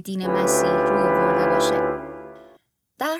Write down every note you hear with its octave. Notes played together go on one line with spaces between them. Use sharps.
D2 C#4 E4 F4 G4 B4